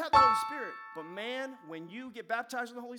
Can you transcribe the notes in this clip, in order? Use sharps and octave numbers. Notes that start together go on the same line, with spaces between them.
A5 C#6 E6